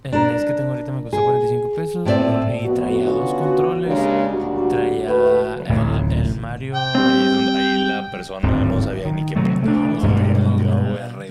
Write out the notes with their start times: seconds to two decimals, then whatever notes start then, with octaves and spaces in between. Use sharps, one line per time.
0.13 D4 A#4
1.13 G#4
2.05 A2 A3 B3 C4 D5 E5
2.65 F2 B3 F#4
3.02 D3 B3 C#4 F4 F#4
3.86 C#3 G#3 A#3 D4 G4 A#4
4.31 D2 A#2 G3 D4 F#4
5.08 D#2 A3 F#4 B4
5.69 D1 A1 A2 C3
6.75 G5
6.95 G3 C4
8.43 D1 G#1 G2 C4
9.05 D#3
9.36 C3 F#3 A3
9.63 A3 D4
10.03 G2 B2 G3 G#3